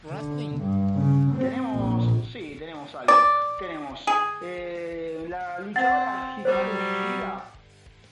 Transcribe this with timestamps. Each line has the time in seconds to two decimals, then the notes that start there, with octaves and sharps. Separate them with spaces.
0.12 D3
0.60 G2
0.96 C#3
1.33 C4
1.73 A#1
3.08 D5
4.07 G#4
5.76 C4 F#5 A6
6.45 F#3 G3 C5